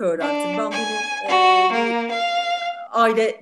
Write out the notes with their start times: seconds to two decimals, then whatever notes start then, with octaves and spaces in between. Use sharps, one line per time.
0.21 D4
0.71 G#5
1.28 F#4
1.72 A#3
2.11 F5